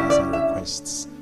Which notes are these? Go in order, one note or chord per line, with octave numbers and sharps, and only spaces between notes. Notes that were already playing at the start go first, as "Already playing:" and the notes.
Already playing: C#3 G3 C#4 E4
D5
E5